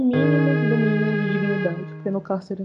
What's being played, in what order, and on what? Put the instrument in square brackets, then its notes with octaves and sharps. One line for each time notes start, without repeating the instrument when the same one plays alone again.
[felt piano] D#3 [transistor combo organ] G#4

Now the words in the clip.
um mínimo do mínimo de dignidade, porque no cárcere